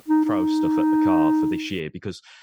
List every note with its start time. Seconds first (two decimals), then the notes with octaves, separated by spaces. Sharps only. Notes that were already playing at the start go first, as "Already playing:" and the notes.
0.08 D#4
0.25 D#4